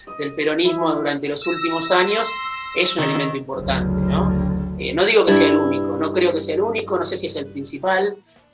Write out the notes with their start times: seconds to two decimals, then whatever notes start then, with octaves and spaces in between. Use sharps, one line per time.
0.07 D#5
0.64 E4
1.42 E6 A#6
1.94 C6
2.98 D#3
3.56 F#1 D2
5.27 G2 E4